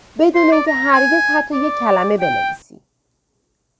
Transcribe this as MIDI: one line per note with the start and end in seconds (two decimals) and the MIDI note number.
0.35 0.48 72
0.52 0.62 74
0.67 0.87 82
0.92 1.44 80
1.53 2.14 74
2.20 2.49 79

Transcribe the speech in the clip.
بدون اینکه هرگز حتی یک کلمه بنویسی.